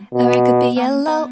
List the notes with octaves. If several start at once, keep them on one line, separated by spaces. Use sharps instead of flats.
B2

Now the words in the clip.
or I could be yellow,